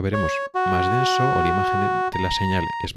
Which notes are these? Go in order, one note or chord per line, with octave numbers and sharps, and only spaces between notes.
C#5
F#4
A#5